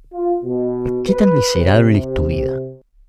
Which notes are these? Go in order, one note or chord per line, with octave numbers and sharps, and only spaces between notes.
F4
B2
B4
C3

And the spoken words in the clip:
¿qué tan miserable es tu vida?